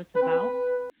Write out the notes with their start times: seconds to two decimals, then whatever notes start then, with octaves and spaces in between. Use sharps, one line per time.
0.16 B4
0.22 C4
0.29 B4